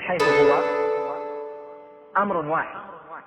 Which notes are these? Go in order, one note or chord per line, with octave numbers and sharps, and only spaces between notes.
D4 G#4 A4 B4